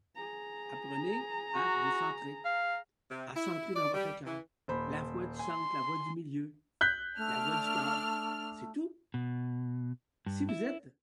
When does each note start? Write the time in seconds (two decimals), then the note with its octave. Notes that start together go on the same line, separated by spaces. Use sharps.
0.16 G#4 A#5
1.55 F#4
2.45 F5
3.11 C3
3.35 E4
3.75 D5
3.94 G3
4.26 E3
4.68 D#1 C5 B5
5.39 G#5 C6
6.81 F#6 G6 B6
7.17 A3 D4 F6
9.14 B2
10.26 G2
10.49 E4